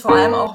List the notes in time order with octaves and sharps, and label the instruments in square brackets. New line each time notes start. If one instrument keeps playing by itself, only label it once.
[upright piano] G2 A#4